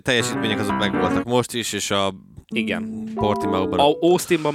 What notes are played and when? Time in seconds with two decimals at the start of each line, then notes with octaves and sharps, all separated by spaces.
0.20 B2
0.32 C#3 G3
0.51 C4 G4
0.69 C2 B5
0.93 D3 G3 A#3 B3 F#4
1.06 C#3 A#3 C#4
2.52 A3
3.17 G4 F5 B5
3.42 C#4 D#4 A4
3.80 B4